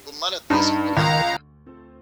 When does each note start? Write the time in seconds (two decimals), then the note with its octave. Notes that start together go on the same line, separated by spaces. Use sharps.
0.50 G2 D#4 B5
0.97 C#2 D#3 F5 A#5